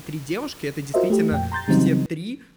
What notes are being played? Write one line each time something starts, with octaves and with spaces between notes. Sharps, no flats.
F4 F#4 A#4 C5 D#5 E5
A3 G4
F2 A#2 G5
A#5 C6 G6 A6
C#3 E3 F#3 G3 C4 D#4